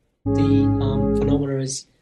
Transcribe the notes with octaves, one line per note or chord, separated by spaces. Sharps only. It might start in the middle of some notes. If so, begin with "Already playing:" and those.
A1 G#2 C#4 G#4